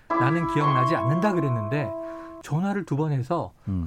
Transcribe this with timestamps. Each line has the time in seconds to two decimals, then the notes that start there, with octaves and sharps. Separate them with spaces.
0.10 E4 D6
0.61 C6 C#6